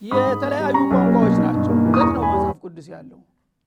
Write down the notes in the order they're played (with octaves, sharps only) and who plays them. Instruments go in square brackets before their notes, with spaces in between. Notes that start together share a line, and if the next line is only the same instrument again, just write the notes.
[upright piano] G#2 B5 D#6
G#2
B3
G3
C#4 A#5 C#6
B1
A#3
B2
D#4
G2
A#3
E3
D#6
E2 A#5 C#6
E2
G#5 B5
G3